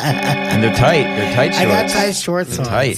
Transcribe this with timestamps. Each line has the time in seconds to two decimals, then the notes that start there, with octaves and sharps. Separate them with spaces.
0.10 G3 C#4 F#5 G#5 A6